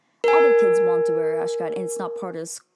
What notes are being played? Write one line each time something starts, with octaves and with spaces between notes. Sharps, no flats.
A#4 G#5